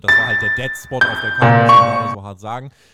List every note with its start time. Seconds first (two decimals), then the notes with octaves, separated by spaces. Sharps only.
0.08 A6
1.01 G6
1.42 A#2
1.69 C#6